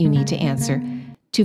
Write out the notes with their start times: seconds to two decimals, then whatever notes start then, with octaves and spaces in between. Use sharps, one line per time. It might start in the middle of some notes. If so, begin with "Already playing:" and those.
0.05 G#3
0.15 C#3 A#3
0.44 A#3
0.58 C#3 A#3
0.72 B3